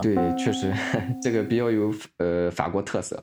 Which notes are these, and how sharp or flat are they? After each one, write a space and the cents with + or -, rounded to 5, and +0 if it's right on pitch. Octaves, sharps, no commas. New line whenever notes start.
C4 +0 F#5 +0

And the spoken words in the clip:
对，确实这个比较有呃法国特色。